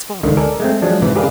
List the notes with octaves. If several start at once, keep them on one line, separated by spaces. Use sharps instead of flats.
C#2 D3 D#3
A4 A#4 D5 G#5
G#3 A3 C4
F3 F#3 G#3 D4
G#2 C3 E3
G4 G#4 A#4 B4 D5 F5